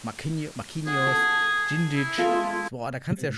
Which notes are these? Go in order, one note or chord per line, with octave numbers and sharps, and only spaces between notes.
G#4 F#5
A4
E4
G#3 F4 A4